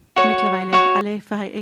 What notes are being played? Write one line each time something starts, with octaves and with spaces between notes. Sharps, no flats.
F#4 C#5
F#4 C#5